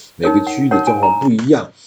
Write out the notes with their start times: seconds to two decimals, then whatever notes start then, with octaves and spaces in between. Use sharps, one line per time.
0.23 D#4 A#4 C#5
0.47 F#5
0.71 D#4 A#4 C#5 F#5
0.87 G#5
1.03 A#5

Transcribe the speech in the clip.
每个区域的状况不一样。